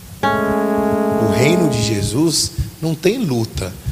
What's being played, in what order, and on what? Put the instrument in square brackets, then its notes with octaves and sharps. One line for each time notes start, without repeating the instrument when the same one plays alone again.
[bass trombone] G#3 [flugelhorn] A3 [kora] C#4